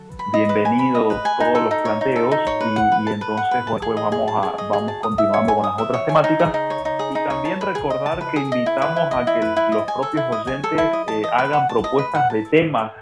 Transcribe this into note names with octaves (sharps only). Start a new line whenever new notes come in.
B5
D#5
B4
G#5
B5
D#5
B4
G#5
D#4
A4
D#4
C#5
D#4
A4
D#4
C#5
B4
F#5
B4
A5
B4
F#5
B4
A5
G#4
D#5
G#4
A5
G#4
D#5
G#4
A5
D#6
E5
C#5
G#5
D#6
E5
C#5
G#5
D#4
G#4
D#4
C#5
D#4
G#4
D#4
C#5
A5
B4
G#4
D#5
A5
B4
G#4
D#5
E4
B4
E4
D#5
E4
B4
E4
D#5
G#5
A4
E4
D#5
G#5
A4
E4
D#5
A5
D#5
B4
F#5
A5
D#5
B4
F#5
A5